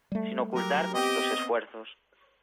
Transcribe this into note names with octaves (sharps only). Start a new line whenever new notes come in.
G3 A3
F#3 G4 A#4
B3 C4 G4 D#5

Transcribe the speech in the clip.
sin ocultar nuestros esfuerzos.